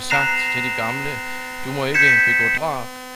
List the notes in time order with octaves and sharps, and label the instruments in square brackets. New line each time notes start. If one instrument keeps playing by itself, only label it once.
[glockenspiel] A#5 F#6 A#6 C7 E7 F7
G6 G#6 B6 C#7 E7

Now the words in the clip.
sagt til de gamle, du må ikke begå drab,